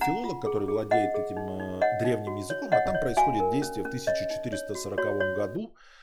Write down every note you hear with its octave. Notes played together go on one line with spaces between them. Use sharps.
C#4 F#5 A#5
F4
G#4
G#4
C#4 D#5 F#5
G#4
D#4
D#4
C#5 D#5 F#5
D#4
F#4
C#5
C#5 D#5 F#5
C#5
F#4 F5 G#5
A#4
C#4
C#4
C#5 D#5
D#4
C#5
F#4
F#4 C#5
F#4 C#5